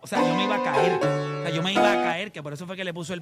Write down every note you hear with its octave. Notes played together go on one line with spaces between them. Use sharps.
B3 D4 B4 C5
F#4 G4 A4 C5 G#5
D3 C#5
B3 F4 D#5 F#5 G#5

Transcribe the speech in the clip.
O sea, yo me iba a caer. O sea, yo me iba a caer, que por eso fue que le puso el